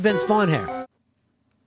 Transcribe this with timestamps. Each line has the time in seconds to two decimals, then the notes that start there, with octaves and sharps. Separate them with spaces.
0.10 F#4 B4
0.22 G4
0.37 D#6
0.68 C4 F#5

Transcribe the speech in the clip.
Vince Vaughn hair.